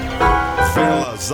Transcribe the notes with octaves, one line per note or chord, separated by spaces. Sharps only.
E3 F#5 G#5 B5 C#6 F6
B4 G5
F2 D#3 C5 F5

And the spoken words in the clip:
Velas